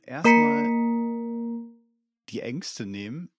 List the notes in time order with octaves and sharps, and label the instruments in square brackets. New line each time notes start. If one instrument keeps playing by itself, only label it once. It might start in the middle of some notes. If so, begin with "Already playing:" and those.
[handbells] A#3 A#4 A#5 B6 C#7